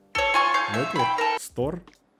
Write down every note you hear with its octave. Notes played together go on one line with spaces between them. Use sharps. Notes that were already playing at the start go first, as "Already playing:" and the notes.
A4 C#5
F4 G#5 C#6
F5 G6
E5
G5 B5
A4 A#4